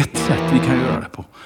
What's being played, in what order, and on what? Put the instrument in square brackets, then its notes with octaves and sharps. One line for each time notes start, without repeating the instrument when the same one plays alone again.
[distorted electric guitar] D#2 A#3 [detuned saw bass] E3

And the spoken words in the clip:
ett sätt vi kan göra det på.